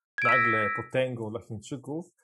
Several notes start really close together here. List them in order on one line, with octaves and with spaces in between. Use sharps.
G#6 D7 E6 B6 A#6